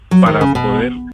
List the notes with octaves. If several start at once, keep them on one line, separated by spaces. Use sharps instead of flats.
F#3
D#3
C#3
B2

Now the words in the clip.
para poder